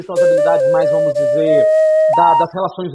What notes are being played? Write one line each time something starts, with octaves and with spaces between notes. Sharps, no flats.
C5
D5
C5
D5
D5
D#5
A#5